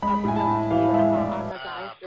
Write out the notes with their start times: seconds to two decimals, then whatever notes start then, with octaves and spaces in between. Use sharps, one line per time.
0.02 G#3 B5
0.25 A2 G#5
0.36 A5
0.47 A2
0.71 E3 F5
0.93 G#3 E5
1.16 A2 D5